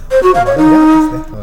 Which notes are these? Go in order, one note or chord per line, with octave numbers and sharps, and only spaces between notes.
C5
F#4
F5
C#5
D#4